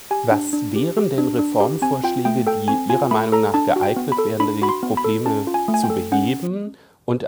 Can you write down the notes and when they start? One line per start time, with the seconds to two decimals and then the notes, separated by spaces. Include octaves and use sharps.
0.11 G4 G#5
0.32 D4
0.53 D4
0.76 G4
0.97 G4
1.18 D4
1.39 D4
1.60 G4
1.82 C4 G#5
2.04 F4 G5
2.25 A3 G5
2.47 A4 G5
2.68 C4 G#5
2.90 F4 G#5
3.11 A3 B5
3.32 A4 A#5
3.54 D4 A5
3.76 F#4
3.83 G5
3.96 B3
4.12 B5
4.18 A4
4.40 D4 B5
4.62 F#4 B5
4.69 C6
4.83 B3
4.97 B5
5.04 A4
5.26 C#4 A5
5.47 F4
5.54 G#5
5.68 A3
5.74 G#5
5.84 G5
5.90 A4
6.12 C#4 F#5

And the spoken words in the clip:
Was wären denn Reformvorschläge, die Ihrer Meinung nach geeignet wären, die Probleme zu beheben und